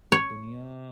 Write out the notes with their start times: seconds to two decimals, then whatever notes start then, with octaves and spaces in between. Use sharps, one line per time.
0.12 C#5